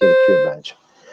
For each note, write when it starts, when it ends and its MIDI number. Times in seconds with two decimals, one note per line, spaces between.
0.01 0.49 72